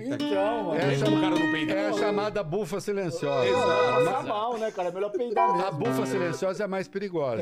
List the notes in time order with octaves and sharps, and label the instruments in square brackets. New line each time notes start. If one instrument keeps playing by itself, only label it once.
[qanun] D4
C#3
D#4
D#5
G#4
[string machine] B4 D#6
[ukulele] F#4 G5 B5
C#5
[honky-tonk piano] C3
[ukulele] B4